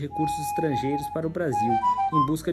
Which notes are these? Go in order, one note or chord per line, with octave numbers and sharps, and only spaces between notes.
G#5
G#5
G5
B5
G5
C6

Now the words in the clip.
recursos estrangeiros para o Brasil, em busca